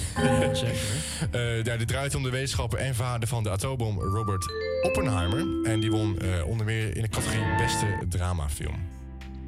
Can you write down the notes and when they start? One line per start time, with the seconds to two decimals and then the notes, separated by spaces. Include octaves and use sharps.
0.16 D#3 A#3 B3 G#4 C5
4.00 D6
4.49 A4
4.61 C5
4.83 C4
5.20 E4
5.74 E4
7.12 F#2 A2 D#3
7.42 A5